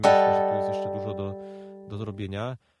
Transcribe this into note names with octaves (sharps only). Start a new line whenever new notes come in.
G3 A4 D#5 F#5